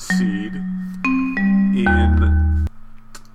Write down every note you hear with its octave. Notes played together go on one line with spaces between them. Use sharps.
F#3
C4
G3
D#2